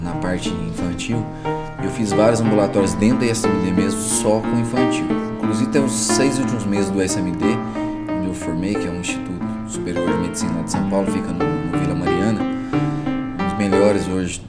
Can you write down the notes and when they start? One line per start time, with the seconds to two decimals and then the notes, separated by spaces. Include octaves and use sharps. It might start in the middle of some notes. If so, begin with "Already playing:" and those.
Already playing: A#3
0.12 D#3
0.45 A3
0.78 C4
1.12 D#3
1.45 D#3 A#4
1.78 C3
2.11 D#3 G4
2.45 C3
2.78 A2
3.11 A2
3.44 A2 A4
3.77 A3
4.10 A#2
4.44 A#2
4.76 D#4 G4
5.10 A3
5.43 A2
5.76 A2
6.09 A2 F4
6.43 A2
6.76 G3
7.09 D#4
7.42 A2 G4
7.75 D#4
8.08 D#4
8.42 D#4
8.75 C4 A4
9.08 C4
9.41 A2
9.74 F3
9.96 C5
10.07 A3 A#4
10.41 A2
10.74 G2
11.07 A3
11.40 D3 A4
11.73 D3
12.06 F3 G4
12.40 C4
12.73 D3
13.06 C4
13.39 G3 G4
13.72 G3 A4